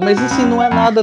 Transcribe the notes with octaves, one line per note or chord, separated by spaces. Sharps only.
F#4
B2
C#2
F#2
F#5
F2